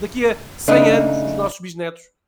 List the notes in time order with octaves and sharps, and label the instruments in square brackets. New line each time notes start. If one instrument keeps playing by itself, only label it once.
[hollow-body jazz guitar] C#3 A3 D4 D#4